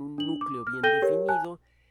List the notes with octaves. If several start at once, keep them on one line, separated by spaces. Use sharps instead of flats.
D4 F#7
D6
F6
A4 G5 G6 A#6 D#7 G7
G4 A#4 C#5
G#5 A5 F#6